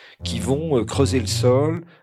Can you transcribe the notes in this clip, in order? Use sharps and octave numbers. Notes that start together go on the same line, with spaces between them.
F2
F#2
A#2